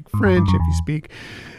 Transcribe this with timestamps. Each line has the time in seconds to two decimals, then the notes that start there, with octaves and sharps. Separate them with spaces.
0.14 G#2
0.25 F#2
0.37 G2
0.48 F#2
0.60 E2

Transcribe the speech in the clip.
French, if you speak